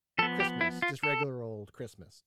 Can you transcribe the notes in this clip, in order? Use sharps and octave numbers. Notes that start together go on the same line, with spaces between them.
F3 B3 A4
G4
E4
F4
A4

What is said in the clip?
Christmas, just regular old Christmas.